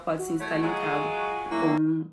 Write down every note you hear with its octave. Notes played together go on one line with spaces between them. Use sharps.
F#4
A3 E4 C#5
F#3 G#3 F4 G#5 C#6
E2 D#3 F#3 A#3 E4 F#4 E5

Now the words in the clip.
pode sim estar linkado com